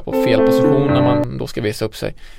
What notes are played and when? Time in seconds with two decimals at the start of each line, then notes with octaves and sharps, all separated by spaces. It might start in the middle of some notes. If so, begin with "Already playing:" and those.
0.13 C4 A4
0.38 A3
0.64 D3
0.89 G2 D4